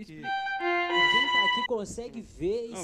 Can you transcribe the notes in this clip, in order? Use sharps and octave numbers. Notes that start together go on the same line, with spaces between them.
G5
F4
B5
B5